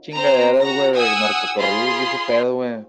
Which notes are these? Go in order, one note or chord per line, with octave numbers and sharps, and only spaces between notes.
C4 C5 A#5
F#4 A#5 A#6
F#5 G#5 D#6 E6
F4 G#4 B5 C6